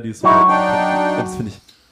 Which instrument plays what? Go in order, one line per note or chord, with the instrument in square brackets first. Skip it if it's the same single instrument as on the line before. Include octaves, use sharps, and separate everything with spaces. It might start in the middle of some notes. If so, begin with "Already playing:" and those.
[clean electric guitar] F#3 F#4 [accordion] G#3 D#4 E4
[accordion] D4 D#4 G5